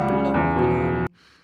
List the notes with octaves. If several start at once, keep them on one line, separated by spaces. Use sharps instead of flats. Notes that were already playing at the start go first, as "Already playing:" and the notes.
Already playing: C#2 G3 F#5
C#3
E2
B2